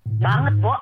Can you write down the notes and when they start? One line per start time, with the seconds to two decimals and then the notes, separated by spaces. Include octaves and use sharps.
0.06 A2
0.17 B2
0.29 D3
0.41 G#2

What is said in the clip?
Banget, Bo.